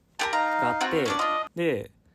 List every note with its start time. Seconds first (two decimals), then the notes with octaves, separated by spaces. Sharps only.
0.19 G4 G#4 A#4 A5
0.33 D#4 F5 A#5
0.81 C4 F4 F#4
1.06 C#4 D4 D5
1.19 D4 F4 D#5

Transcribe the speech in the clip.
があって、で、